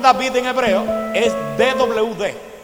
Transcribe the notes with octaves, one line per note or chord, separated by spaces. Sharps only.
C5
A3
E5
C#5
C5
A#4